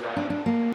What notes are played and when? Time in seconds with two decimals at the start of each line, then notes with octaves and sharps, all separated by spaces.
0.16 D4
0.30 D4
0.46 A#3